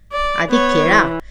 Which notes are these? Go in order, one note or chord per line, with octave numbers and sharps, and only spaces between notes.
D5
B3 C#5
E3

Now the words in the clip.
आधी खेळा